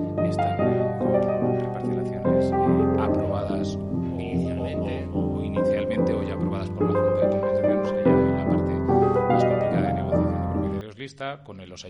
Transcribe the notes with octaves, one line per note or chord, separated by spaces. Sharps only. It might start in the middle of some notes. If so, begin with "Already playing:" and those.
Already playing: G2 D3 F3 D#5
G2 D3 F3 D#5
F5
B2 G3 D#5
D#5
B2 G3 C5
D5
D#5
B2 G3
B2 G3
F2 C3 G3 C5
G4
F2 C3 G3 G4
G#4
G#4
G2 D#3 G3 D#5
D#5
D5
D#5
G2 D#3 G3
F2 C3 F3
F2 C3 F3
D#5
D#5
F2 D3 G3 D#5
F2 D3 G3
F2 D3 G3 C5
C5
C5
F2 D3 G3 B4
G2 F3
G2 F3 G#4
C5
C5
G#2 G3 D5
C5
G#2 G3 D5
C5
F2 C3 D#3 G3 B4
F2 C3 D#3 G3
B2 G3 G4
G#4
B4
B2 G3 F5
D#5
D5
D#5
F2 C3 D#3 G3
F5
F2 C3 D#3 G3 D5
G#2 D#3 G3